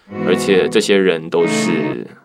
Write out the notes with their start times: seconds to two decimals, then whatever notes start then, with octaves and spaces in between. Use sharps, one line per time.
0.12 G#2 E3 B3 F#4
1.39 C#3 E3 A3 D#4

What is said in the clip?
而且这些人都是